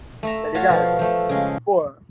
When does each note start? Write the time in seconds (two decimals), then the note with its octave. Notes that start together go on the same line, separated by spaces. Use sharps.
0.23 A3 E5 A#5
0.54 A3 F4 F#4 C#5
0.69 B2 F3 F4
0.99 F3 A3
1.29 C#3 G#3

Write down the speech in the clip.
tá ligado? Pô,